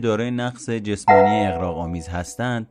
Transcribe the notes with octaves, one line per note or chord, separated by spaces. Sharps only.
B4 E5 F#5 A#5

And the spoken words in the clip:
دارای نقص جسمانی اغراق آمیز هستند